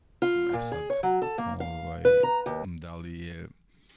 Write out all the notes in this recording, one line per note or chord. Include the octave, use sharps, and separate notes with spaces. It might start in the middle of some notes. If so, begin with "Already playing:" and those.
F4
A#2
G#4
C#5
F#3
A4
A#3
F5
B4
A#5
D#2